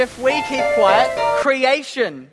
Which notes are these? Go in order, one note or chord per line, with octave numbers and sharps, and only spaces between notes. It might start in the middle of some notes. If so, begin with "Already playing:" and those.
Already playing: E3
F5 A5
D5 F5
C5 E5
A#4 D5